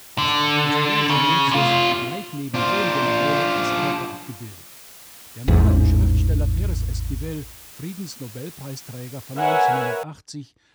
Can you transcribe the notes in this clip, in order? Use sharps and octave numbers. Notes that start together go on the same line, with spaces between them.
D3
C#3
C3 F4
D4 F4 C5
A1 E2 G#2
A#4 B4 C#5 E5 F#5 G#5